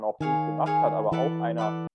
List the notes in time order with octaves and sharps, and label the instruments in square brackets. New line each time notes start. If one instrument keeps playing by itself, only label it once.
[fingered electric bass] D#3 [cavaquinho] G#4 C#5 F5 G#5
[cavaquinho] G#4 C#5 F5 G#5
[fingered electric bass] E3 [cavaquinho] A4 D5 F#5 B5
[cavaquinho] A4 D5 F#5 B5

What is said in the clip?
noch gut gemacht hat, aber auch einer,